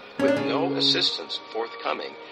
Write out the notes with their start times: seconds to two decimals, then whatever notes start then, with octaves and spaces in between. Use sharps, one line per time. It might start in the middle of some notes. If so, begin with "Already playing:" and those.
0.20 C#4
0.28 D4
0.36 C#3